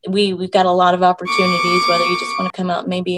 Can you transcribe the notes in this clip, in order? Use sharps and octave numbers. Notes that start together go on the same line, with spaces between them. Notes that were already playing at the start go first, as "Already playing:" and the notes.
C#6 D6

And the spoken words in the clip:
We, we've got a lot of opportunities, whether you just want to come out, maybe